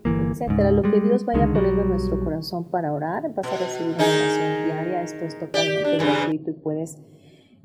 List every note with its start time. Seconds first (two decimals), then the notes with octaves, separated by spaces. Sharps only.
0.05 G1 E2 E3 A#3
0.48 C#2 G#2
0.84 G3 G#3
1.34 C#2 D3 D#3 G#3
1.54 B1 F#3 G3
3.43 B2
3.99 D#3 D#4 G#4
5.54 G4 D5
5.84 D4
5.99 G2 C#3 E3